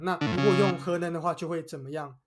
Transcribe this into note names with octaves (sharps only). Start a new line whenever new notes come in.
D3
A2
F2
C#3